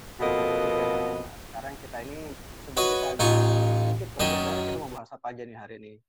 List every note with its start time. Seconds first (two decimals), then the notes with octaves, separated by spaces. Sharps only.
0.20 F2 B2 A#3 B3 A4 D#5
2.77 F#4 B4 C#5 D#5
3.19 A1 D#4 F4 G#5 C#6
4.20 F#2 D#3 C#4 D#5 D#6